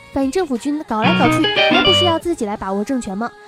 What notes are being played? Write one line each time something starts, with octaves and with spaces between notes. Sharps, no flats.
B1 F#3 A#4
B2 D#4
G#4
G4 D5 D#5 G5
B3 D4 F#4 C5 D5 F5
G2 C3 D5